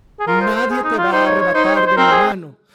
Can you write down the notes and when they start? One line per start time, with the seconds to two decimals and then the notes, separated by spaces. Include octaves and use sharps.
0.20 G#4
0.27 F4 A#4
0.41 C5
0.56 C5
0.70 G#4
0.84 D#4
0.98 F4
1.12 D#4 C5
1.26 C#5
1.41 C#5
1.55 D#4 C5
1.65 C#5
1.76 C5
1.87 C5
1.97 C4 A#4
2.12 G#4